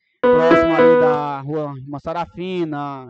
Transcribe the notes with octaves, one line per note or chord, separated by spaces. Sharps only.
B3
E4
B3